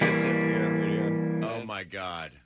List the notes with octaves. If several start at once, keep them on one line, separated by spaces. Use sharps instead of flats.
E3 G3 A#3